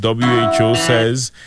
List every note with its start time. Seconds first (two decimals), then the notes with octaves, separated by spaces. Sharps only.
0.22 E4 F#4
0.75 E3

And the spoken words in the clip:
WHO says